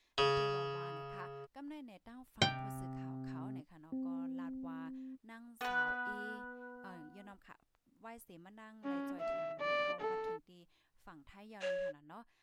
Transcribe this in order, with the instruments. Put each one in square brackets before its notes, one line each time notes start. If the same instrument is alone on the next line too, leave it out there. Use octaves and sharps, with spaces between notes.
[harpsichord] C#3
[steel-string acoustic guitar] C3 [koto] G5
[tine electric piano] C4
[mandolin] B3 B4
[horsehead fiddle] C#4
E5
D5
A4
[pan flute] C#5